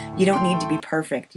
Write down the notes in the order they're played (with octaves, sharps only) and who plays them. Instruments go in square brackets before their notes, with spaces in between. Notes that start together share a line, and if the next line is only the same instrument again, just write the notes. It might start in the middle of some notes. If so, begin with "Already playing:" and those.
Already playing: [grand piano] D2 A2
A2
A3 G5 C6
A3